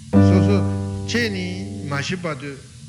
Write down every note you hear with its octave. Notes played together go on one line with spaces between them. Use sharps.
G2 D4